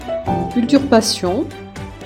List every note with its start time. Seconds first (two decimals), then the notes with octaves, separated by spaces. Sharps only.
0.08 E5
0.27 C2 C3 F3 G5
0.66 D3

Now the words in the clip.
Culture Passion